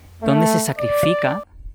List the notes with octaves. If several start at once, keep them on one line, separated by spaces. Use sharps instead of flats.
A3
D5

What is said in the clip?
donde se sacrifica